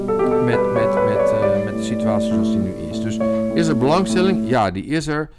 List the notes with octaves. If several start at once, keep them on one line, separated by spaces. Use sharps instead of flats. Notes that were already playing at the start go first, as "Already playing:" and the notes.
Already playing: B2 G3
A4
B2 G4
A4
G3 B4
C#5
G3
B4
G3 D5
C#5
G3 D5
A2
A2
A2
A2
A2
A2 C#5
A2
A2
A2